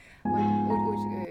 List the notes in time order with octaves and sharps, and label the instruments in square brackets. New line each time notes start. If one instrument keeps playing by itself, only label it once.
[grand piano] G#2 F3 G#3 B3 G#5
A#5